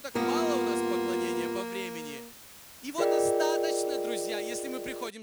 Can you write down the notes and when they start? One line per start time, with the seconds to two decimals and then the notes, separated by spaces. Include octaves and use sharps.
0.15 G2 A#3 B3 F4
2.98 F4 G#4 A#4 D5 D#5 G5